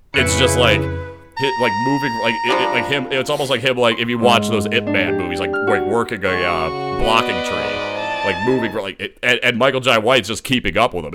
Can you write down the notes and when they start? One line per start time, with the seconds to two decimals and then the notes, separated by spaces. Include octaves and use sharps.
0.14 F2 C#3 E4 B4 F#6 C#7
1.37 A#5
2.49 F3 G3 D4
3.92 C6
4.22 G#2
4.87 D4
5.08 G4
5.53 F6
5.67 F#4
6.26 D3 E3 G#3 F#4 C#6
6.64 C#3
7.02 B3 B4 D5 D#5
7.53 G#2 B2 G3 B3
7.96 E3 F3 C4 A5
8.44 C#2 D#3 C4 D#4 A4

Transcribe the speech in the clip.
It's just like hit like moving like it, it- like him. It's almost like him like if you watch those Ip Man movies, like like working a uh, blocking tree, like moving for like it, and, and Michael Jai White's just keeping up with him.